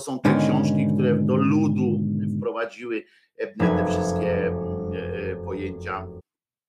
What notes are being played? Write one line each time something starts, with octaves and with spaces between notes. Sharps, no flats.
G#2 B2 D3 D#3 C#4
F1 F#2 B4 G#6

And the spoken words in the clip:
są te książki, które do ludu wprowadziły e, te wszystkie mm, e, pojęcia